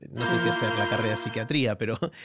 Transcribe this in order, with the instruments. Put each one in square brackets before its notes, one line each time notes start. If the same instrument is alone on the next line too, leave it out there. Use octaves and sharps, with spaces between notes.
[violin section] A#3 E4 G6 [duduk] F4